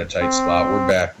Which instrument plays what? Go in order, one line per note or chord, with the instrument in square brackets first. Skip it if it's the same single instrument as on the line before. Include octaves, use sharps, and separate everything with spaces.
[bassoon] C4